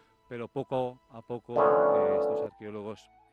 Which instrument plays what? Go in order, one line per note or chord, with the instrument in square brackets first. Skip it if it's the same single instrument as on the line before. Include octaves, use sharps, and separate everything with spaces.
[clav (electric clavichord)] D3 D#3 F3 A3 B3 C#4